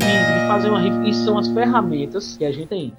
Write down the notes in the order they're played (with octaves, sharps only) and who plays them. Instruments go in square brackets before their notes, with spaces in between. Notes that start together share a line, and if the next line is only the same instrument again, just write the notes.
[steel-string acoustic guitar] A#2 D#5